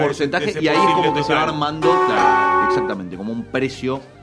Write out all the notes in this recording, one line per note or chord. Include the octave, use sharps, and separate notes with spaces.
C4 A4
D3 F#4
C#4 G4 A4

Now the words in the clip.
de- porcentaje, de ese y ahí es como que se va armando, claro, Claro. exactamente, como un precio